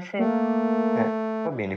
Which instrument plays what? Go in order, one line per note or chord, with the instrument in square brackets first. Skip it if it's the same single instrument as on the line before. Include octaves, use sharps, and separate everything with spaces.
[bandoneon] A3 [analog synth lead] A#3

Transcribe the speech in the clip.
sì. Eh, va bene,